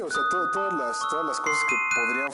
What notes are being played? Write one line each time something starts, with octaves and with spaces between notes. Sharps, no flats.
D#6 F#6
A5
C#6 E6
C6 C7
D#7
F#6 D#7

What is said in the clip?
o sea, todas las todas las cosas que podrían